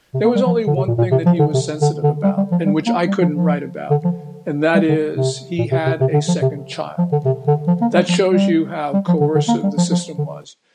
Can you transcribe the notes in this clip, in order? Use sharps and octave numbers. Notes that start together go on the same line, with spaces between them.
C3
A#3
G3
F3
D3
C3
A#2
A#2
C3
F3
D3
C3
D3
D3
G3
G3
F3
G3
A#3
G3
F3
F3
D3
F3
G3
D3
C3
A#2
C3
C3
C3
D3
F3
C3
F3
D3
C3
D3
F3
A#3
G3
F3
G3
G3
F3
D3
D3
A#3
G3
F3
F3
D3